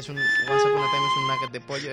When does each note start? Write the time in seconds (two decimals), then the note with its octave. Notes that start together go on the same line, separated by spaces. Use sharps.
0.18 A6
0.50 G#4
0.80 C6